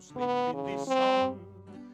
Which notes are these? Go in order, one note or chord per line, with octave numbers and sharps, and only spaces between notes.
B3
C#3
C4